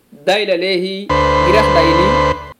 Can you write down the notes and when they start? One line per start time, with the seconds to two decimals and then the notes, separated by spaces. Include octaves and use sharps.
1.10 D2 B4 C5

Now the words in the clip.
dayla leehi girak daili